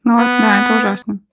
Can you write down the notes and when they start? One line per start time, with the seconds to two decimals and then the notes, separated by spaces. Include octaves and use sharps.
0.16 B3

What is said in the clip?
Ну, вот, да, это ужасно.